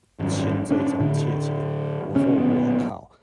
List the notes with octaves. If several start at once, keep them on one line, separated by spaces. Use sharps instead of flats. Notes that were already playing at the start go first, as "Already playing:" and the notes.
G#1 F#2
D1 C#4 D4
A2 D3
E1 C#3 C#4
D1 A#1 B3